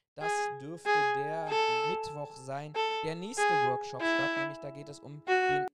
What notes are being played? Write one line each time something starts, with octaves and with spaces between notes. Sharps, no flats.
G#4
G#4
A4
A4
G#4
E4
F#4